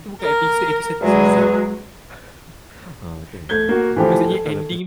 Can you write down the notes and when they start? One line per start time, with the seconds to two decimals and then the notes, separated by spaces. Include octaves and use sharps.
0.20 A#4
1.01 E2 F#3 G#3
3.49 A3 G6 G#6 G7
3.69 A#3 F#4
3.96 E3 F3 A3 G4
4.24 A4